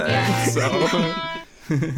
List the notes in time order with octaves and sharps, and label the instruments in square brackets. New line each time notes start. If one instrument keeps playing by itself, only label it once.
[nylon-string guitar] A#2 A#3 [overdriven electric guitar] C4
[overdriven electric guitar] E4
E4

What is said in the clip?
Yeah. So,